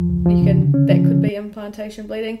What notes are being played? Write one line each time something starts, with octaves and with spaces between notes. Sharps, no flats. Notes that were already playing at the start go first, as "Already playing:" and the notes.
Already playing: E2 F3
C#2
F3
C#3
D3
C#4
F3
C#4